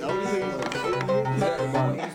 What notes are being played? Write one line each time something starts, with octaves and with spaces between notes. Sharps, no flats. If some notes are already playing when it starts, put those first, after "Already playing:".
G3
B3
G3
G3
G3 B4
A4
C3 B4
C3 C5
C3
G3 D5
C3 C5
C3 D4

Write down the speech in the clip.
I wouldn't say he's. It- he's at the bottom.